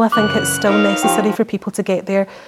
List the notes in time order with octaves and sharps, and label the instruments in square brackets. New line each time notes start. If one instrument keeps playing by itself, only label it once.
[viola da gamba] F#2 C#3 E3 [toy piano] D6 [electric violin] F#6
[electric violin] D#4 F5 [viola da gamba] A#4 B4 C#5
[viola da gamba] F3 [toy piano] G4 G5